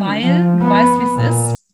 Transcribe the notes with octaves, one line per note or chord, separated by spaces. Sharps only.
F3
B3
A#2